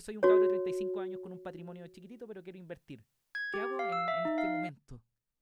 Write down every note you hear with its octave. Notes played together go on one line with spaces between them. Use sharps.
F#4 C#5
G#6
G4
F5
E6
E5
D#4
F5